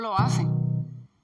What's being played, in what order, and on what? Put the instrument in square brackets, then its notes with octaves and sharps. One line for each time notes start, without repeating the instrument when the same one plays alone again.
[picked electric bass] B2 D#3 F#3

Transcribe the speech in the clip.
lo hace.